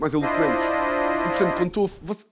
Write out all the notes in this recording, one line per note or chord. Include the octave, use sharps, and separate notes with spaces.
D4 E4 F4 C5 D#5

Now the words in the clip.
mais eloquentes. E portanto, quando estou,